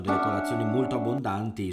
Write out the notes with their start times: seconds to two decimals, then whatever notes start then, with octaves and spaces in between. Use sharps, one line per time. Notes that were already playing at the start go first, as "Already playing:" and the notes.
0.08 C#4 D4 E5 F#5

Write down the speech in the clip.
delle colazioni molto abbondanti,